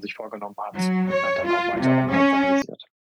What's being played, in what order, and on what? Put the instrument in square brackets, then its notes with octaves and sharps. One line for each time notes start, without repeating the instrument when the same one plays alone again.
[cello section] F#3
C#5
F4
C3
C#4